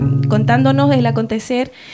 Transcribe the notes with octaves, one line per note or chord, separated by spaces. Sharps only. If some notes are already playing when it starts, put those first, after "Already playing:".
A#2 C#3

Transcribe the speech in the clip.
contándonos el acontecer